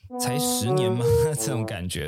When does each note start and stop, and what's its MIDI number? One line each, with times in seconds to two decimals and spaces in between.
0.12 0.60 59
0.66 0.91 54
0.99 1.26 70
1.37 1.68 45